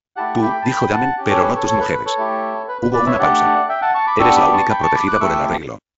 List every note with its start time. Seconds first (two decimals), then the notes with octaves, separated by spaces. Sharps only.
0.16 A3 E4 G4 F#5 A5
0.42 G5 B5
0.61 A5
0.67 G5 B5
0.92 F#5 A5
1.18 C#4 G4
1.30 A4 C#5
1.43 B4
1.55 A4 C#5
1.67 A4 C#5
1.80 B4
1.93 B4
2.06 A4 C#5
2.18 A3 E4 G4
2.68 B4
2.82 B4
2.93 B4 D5
3.06 C#5 E5
3.19 A3 D4 G4 D5 F#5
3.69 E5 G5
3.82 F#5 A5
3.94 A5 C#6
4.06 B5 D6
4.20 B3 D4 G4 C#6 E6
4.36 B5 D6
4.53 A5 C#6
4.70 G5 B5
4.83 A5 C#6
4.95 B5 D6
5.08 D6 F#6
5.20 A3 E4 G4 C#6 E6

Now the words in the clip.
Tú, dijo Damen, pero no tus mujeres. Hubo una pausa. Eres la única protegida por el arreglo.